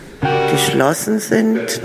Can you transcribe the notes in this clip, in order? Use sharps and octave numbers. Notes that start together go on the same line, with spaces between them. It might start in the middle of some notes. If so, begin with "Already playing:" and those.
C#3 G3 F#4 A#4 G5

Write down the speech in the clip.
geschlossen sind.